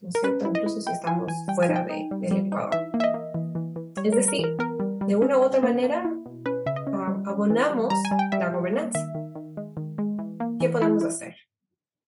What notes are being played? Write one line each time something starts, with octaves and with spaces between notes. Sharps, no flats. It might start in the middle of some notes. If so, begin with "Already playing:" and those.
A#4
C#4 B4
E4
D#5
E4
E4 G5
E4 G#5
E3 G#5
G3 G5
G#5
D#4
G5
D#4
G3
G3
D#4
E3 E5
A#3
E5
D#5
A#3
E3
E3
E3
G3 C#5
G3 A#4
A#4
E3 A#4
B3 A#4
G3
G3
C#4
C#4
A#3
A#3
E4
B2
C#4 B4
C#3 E5
D#5
C#4
G3
C#4
E3
G3
G3 A#5
G#5
G3
G5
G3 E5
G3
A#3
D#3 E5
D#3
D#3
G#3
D#3
G#3
E3
A#3
E3
E4
E4